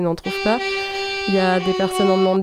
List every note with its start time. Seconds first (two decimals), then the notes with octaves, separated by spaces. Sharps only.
0.24 G4
0.58 G4
0.92 G4
1.59 F#4
1.92 F#4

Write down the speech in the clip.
n'en trouvent pas. Il y a des personnes en demande